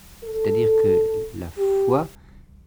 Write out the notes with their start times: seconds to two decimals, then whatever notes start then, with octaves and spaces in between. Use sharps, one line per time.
0.25 A4
1.58 G4